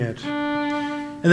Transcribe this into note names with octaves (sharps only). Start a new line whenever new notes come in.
D4